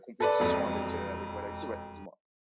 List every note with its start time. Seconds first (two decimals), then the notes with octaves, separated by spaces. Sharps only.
0.20 A4 B4 D5
0.40 E1 F2